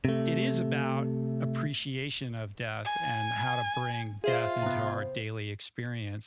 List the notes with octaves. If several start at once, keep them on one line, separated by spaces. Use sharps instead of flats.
C3 A3
G#5
F4 G#4 C5 E5
C3 B3
C5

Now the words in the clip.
it is about appreciation of death and how to bring death into our daily experience